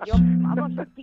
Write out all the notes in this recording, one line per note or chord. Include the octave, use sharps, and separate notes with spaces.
F3 B3